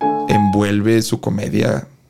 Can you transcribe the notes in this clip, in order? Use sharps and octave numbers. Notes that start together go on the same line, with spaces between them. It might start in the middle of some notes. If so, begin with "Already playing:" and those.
D3 A3 G#5
G#5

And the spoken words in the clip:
envuelve su comedia